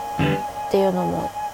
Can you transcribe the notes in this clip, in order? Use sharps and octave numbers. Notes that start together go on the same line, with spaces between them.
E2 D3 G3 B3